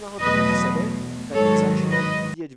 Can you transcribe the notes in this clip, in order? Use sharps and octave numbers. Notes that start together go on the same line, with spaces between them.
E2 B2 F#3 A3 B4 D#5
G#2 D#3 F#3 A4 C#5
B4 D#5